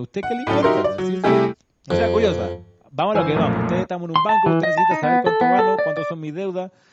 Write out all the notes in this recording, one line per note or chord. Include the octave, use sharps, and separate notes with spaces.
F#5
A2 F#3 C#4 A4
D#4 F#4 G4 A#4 E5 C6
D5
F#3
C3 G3 A3 E4 G4 G#4
F2
G1 E3 C5 G#5 E6
B1 F#2 A#2 F3 A3 A#3
C6
A5
E3
D#5
A5
D#4
B3
A4
B3
A4
D5
D5